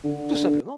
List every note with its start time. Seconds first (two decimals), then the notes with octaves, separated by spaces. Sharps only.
0.04 D3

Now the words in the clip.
tout simplement